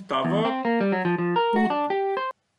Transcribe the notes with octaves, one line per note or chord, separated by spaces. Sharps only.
E2
C4
A#3
G3
F#3
F3
F3
A#4
F#4
D4
G4
C5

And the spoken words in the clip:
estava puto.